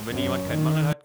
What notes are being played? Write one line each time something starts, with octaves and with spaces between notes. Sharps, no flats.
F#2
D#3